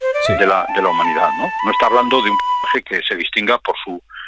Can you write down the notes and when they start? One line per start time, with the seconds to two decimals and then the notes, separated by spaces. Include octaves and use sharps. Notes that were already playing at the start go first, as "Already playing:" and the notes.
0.02 C5
0.14 D5
0.26 E5
0.37 F5
0.50 G5
0.69 A5
0.87 B5
1.05 A5
1.59 B5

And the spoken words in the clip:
de, la, de la humanidad, ¿no? No está hablando de un personaje que se distinga por su